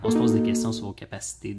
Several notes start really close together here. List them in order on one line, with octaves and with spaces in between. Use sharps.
A4 A#3 F#4 D#4